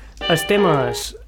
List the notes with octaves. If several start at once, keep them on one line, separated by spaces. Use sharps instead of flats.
G4 D5
G#4 A#4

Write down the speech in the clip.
el tema és...